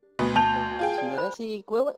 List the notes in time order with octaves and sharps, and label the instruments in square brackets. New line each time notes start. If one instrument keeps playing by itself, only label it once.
[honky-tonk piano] D2 B2 B3
[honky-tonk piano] D2 G6 F7 [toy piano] A5
[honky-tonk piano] F4 G#4 G5
[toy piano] D5
C5 B5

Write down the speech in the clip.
Eh, sebenarnya sih gue